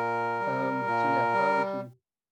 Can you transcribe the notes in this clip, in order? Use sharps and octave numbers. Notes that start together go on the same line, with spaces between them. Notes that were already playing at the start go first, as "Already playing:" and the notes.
Already playing: A#2 A#4
G3
A#2
G3